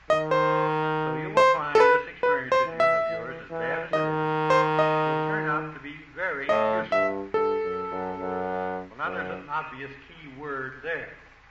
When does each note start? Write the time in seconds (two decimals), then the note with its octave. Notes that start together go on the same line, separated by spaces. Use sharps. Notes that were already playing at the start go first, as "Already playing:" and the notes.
0.10 D#3 D#5
0.31 C5
1.37 C5
1.75 A4
1.80 B4
2.23 B4
2.52 C5
2.65 E3
2.80 E5
3.09 E3
3.51 E3
3.93 D#3 D#5
4.50 C5
4.79 D#5
6.49 A2 D#5
6.92 G2 E5
7.34 G2 A4
7.63 F#2
7.91 F#2
8.19 F#2
9.05 F#2